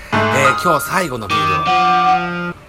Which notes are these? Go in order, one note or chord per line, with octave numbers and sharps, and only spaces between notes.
G#2 A3
D#6 F6
D#3 D6
F3 F#5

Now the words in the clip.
えー、今日最後のビールを